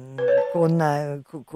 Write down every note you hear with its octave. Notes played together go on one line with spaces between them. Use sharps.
B4
C#5
A5